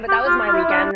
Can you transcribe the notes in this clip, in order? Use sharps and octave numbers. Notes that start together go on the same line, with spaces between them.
G4
F4
F4
E4
D4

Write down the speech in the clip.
But that was my weekend.